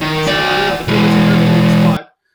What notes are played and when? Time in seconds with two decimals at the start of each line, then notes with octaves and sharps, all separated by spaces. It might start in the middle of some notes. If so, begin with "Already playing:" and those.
0.01 D#3
0.27 F#4 D5
0.88 E3 G#3